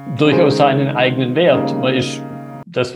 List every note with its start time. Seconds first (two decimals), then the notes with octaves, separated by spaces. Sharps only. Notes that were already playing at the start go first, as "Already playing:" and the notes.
Already playing: C#3
0.25 C#3
0.32 D#3 G#3 C#4 G#4 C5
1.53 C#3 G3 A#3 D#4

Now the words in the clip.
durchaus seinen eigenen Wert. Man ist das,